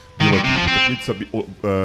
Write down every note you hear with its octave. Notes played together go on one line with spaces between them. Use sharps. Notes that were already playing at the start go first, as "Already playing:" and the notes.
D#3
G2
C3
F3
C4